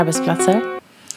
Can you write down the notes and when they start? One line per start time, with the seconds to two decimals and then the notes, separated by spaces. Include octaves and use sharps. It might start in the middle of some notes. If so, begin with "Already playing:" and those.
Already playing: F#4
0.15 C4
0.39 F#4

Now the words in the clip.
arbetsplatser?